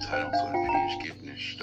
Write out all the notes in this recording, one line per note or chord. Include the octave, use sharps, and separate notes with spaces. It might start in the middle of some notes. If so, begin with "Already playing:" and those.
Already playing: D4
C5 G5
D4 F5
F4 G5
A#5
D4 G5